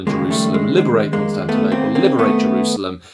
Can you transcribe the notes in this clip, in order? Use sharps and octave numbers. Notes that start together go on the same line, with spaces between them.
D#2 C#3 F3 G#3 A#3
G3 A3
G#3
G#3
G#3 A#3
A3 B3
A#3 C4
A#3 C4
A3 B3